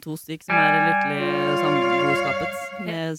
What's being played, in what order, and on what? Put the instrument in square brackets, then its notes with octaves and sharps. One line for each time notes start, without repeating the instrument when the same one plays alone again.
[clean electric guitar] G3 [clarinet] G#5
[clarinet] F4 [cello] C#5 F5